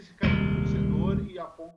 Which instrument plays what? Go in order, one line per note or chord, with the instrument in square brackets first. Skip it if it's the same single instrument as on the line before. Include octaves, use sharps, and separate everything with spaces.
[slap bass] D#1 C2 G#3